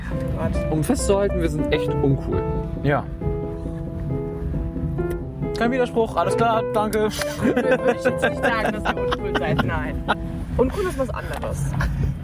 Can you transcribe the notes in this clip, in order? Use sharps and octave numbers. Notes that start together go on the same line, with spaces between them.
E3 C5
E3
E3 D5
E3
B2 C5
B2
D5
D3
D4
D3
B4
E3 A4
E3
E3 A4
E3
E3
E3
E3 G#4
E3
E3
E3
E3 G#4
E3
E3
E3
E2 F4
C3
E3 G#4
E3
F2
C3
B4
B2 A4
B2 B4
D3
D3
D3 D5
D3 C5
E3 A4
C5
E3
C5
E2 C5
D5
C3
C5
E3
E3
B2 B4
B2 G#4
E2
C3
E3
E3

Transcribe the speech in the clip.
Um festzuhalten, wir sind echt uncool. Ja. Kein Widerspruch, alles klar, danke. Nö, würde ich jetzt nicht sagen, dass ihr uncool seid. Nein. Uncool ist was anderes.